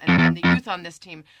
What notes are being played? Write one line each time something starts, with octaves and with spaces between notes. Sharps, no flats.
F2
E2
F2